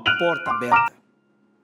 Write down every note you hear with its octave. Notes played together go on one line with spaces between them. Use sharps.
F6 F#6 D7 D#7 F7 F#7
C6 D6
A#5 D6 F6 D7 E7